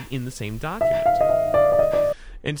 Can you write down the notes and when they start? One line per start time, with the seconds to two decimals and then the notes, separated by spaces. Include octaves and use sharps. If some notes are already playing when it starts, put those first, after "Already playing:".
0.81 E5
1.06 F5
1.21 D#5
1.29 E5
1.54 D5
1.72 D5
1.79 D#5
1.93 D5